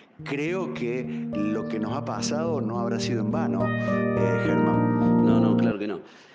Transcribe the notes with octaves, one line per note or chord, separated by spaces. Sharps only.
D#3
A#3
D#3
A#3
D#3 D5
A#3
A#2
G3 A#3
A#2
G3 A#3
A#2
G3 A#3
A#2 D#5
G3 A#3 D5
A#2 A#4
F3 A#3 D#4
A#2 D4
F3 A#3
A#3
A#2 C4